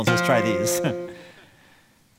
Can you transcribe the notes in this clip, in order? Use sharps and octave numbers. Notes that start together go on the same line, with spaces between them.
F3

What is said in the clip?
and says, try these.